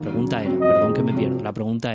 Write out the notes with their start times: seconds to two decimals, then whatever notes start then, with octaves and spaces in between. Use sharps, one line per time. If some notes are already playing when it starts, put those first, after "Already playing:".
Already playing: D#2
0.09 C#3 F#3
0.27 C#3
0.44 F#3 C4 F#4 C#5
0.61 F2 D#5
0.78 D#3 G#3 D#4 G#4
0.96 C3
1.13 F3 C4 F#4 C#5